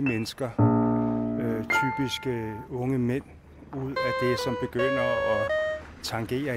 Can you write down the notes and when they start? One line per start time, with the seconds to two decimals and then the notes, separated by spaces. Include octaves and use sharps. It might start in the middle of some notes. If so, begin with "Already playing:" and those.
0.06 E7
0.59 A#1
1.70 A5 F6 C7
3.96 C5
4.38 B4
4.79 C#5
5.49 D#5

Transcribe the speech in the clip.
mennesker, øh, typisk øh, unge mænd, ud af det, som begynder at tangere